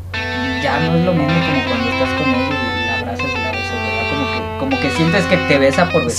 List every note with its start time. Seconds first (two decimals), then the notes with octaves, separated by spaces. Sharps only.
0.14 A3 B3
0.65 B3
1.16 C4
1.29 G3
1.42 G3
1.54 D#4
1.67 C4 E4
1.74 G4
1.79 F#4
1.92 E4
2.05 F#4
2.18 C5
2.34 B4
2.51 A4
2.69 B3
3.20 C5
3.36 A4
3.54 G4
3.70 A3
4.72 B3 G4
4.84 F#4
4.96 E4
5.08 F#4
5.22 C4
5.74 F#4
5.90 D#5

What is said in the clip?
ya no es lo mismo como cuando estás con ella y la abrazas y la besas, güey. Ya como que, como que sientes que te besa por besar.